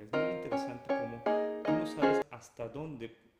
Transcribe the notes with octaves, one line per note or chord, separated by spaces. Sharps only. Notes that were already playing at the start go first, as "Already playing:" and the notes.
C4 F4 A#4 D#5
C#4 G4 C#5
C#4 G4 C#5
A#3 D#4 G#4 D#5
A#3 D#4 G#4 D#5
C#4 F4 G#4 C5 D#5